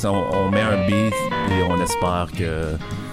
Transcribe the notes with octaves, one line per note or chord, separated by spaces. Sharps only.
B4
B4
A#2 G3 B3 C#5
D5
C#5
C5
G2 E3 G3 A#3 B4
A#4
B4
A#4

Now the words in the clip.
On, on met un beat, puis on espère que